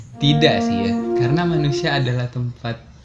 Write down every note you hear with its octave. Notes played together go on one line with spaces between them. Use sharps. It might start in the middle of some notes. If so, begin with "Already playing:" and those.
A#3
F4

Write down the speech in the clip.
tidak sih ya, karena manusia adalah tempat